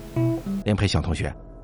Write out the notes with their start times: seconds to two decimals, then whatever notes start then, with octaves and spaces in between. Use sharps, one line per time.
0.16 B2 E4
0.46 G3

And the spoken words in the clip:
：“连佩小同学，